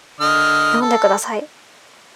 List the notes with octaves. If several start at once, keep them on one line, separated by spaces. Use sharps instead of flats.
D3 D#5 F6
A4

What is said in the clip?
読んでください。